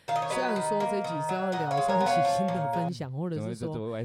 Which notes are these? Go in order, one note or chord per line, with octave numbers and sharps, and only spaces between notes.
D#3 F5
D#5
C#5
F#3 B4 D#5
D#3
A#3
D#3
F#3
A#2 D#5 F#5
C#5 F5
G#3
A#4 C#5
B3
C#5 F5
F3
A#2
G#3